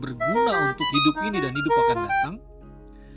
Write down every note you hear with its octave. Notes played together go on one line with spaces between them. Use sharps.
E5
A#4
G4
B5
D#6
D#4
F#4
F6
A#4
F4
G5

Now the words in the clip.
berguna untuk hidup ini dan hidup akan datang.